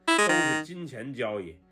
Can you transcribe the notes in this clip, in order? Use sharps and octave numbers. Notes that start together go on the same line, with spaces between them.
E4
G#3
D#3